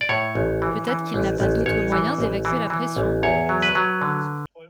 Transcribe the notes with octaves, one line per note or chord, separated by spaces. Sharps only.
D5
A2 C#5
A1
E3
E3
A1
A1
A1 C#5
E3
A1
E3
E3
A1
E2 C#5
F#3
B4
F#3
D3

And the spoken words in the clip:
Peut-être qu'il n'a pas d'autre moyen d'évacuer la pression.